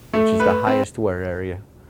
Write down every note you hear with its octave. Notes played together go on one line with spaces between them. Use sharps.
A3
B4
C4